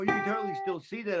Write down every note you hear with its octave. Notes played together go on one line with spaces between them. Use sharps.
G4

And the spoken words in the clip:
You can totally still see that.